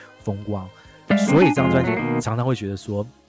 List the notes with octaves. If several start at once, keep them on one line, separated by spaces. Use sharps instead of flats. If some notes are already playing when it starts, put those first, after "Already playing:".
G3 G#3 D5 E5 F5
D3 G3 G#3 A#3 C4
D4 G#5
F2 G#3 F4
F#3 A3
B2 D#3 A#3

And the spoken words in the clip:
风光，所以这张专辑常常会觉得说，